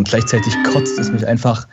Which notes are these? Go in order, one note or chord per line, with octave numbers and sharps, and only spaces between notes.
F#4
D4
C4
G4
G#3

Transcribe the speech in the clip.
Und gleichzeitig kotzt es mich einfach